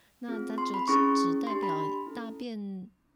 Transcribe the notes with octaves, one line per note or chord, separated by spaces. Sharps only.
C4 F4 G#4
C6
B5
C#4 E4 G#4 C#6
D4 G4 C6
B5
C#4 E4 A4